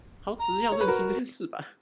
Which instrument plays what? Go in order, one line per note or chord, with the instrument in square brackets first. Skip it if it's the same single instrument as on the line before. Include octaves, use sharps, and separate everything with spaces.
[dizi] A#5
[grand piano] C#5
B4
F#4 A#4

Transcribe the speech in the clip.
好，只是要认清这件事吧。